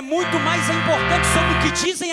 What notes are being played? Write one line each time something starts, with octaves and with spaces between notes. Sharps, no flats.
A2 F3 A3 E5
D2 C3 F3 A3 G4
F4